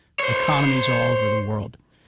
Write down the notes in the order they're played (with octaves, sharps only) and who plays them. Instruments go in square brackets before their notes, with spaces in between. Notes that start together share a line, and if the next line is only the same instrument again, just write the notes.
[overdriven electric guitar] C5 C#5